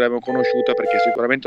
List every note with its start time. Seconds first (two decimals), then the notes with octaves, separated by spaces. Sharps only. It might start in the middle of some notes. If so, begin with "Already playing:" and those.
0.26 A4 B4 G5
0.86 F5